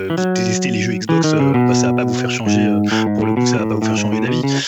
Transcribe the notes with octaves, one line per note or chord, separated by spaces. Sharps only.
E3
F#3
E3
D#3
C#3
B2
G#2
A2
G#2
A2
B2
A2
A2
G#2
A2
B2
C#3